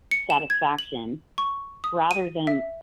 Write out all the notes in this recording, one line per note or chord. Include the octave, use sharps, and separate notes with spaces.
C#7
E7
G#6
F#7
C#6
D#6
D#7
E5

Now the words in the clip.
satisfaction rather than